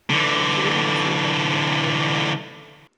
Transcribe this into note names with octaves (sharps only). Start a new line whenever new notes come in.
D3 E3